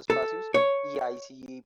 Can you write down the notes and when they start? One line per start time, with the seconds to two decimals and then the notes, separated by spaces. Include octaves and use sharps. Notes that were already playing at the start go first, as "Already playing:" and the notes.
0.10 A4
0.54 C#5